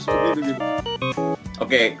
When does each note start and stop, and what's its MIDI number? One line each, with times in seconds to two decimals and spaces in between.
0.08 0.34 68
0.08 0.34 70
0.08 0.34 72
0.08 0.34 74
0.08 0.34 75
0.42 0.57 76
0.60 0.80 63
0.60 0.80 74
0.60 0.80 77
0.86 0.96 70
0.86 0.96 90
1.02 1.12 48
1.02 1.12 72
1.02 1.12 85
1.02 1.12 87
1.17 1.35 52
1.17 1.35 61
1.17 1.35 68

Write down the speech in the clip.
seperti itu gitu Oke,